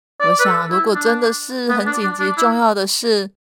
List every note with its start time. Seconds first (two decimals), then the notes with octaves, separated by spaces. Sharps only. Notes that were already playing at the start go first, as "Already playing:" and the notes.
0.20 D5
0.39 B4
0.45 A4
0.70 E4
0.95 D4
1.70 B3
1.86 D4
2.04 D4
2.20 D4
2.38 E4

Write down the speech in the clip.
我想，如果真的是很紧急重要的事，